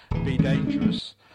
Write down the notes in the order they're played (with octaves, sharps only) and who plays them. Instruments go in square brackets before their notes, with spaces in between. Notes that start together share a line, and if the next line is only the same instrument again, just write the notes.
[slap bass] D1 E3
D#3 E3 G#3 C#4
D3 D#3 G#3
C#4 D4
F3 G#3 A3 B3